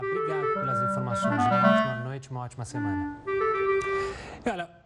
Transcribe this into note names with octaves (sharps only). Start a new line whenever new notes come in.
G4
A4
G4
A4
G3
G3
A3
D4
B3
G3
A3
D4
G4
A4
G4
G4
G4